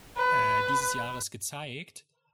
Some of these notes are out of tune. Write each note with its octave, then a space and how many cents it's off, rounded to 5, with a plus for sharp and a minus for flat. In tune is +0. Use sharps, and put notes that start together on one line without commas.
B4 +20